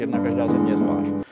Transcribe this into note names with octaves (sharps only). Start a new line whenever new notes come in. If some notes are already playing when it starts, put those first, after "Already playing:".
C#3
G2 D3
E3 G#3 B3
G2